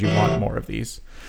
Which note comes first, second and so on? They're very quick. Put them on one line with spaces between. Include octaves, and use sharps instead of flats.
E3 C#4 F#3 A3 C3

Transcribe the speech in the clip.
you want more of these?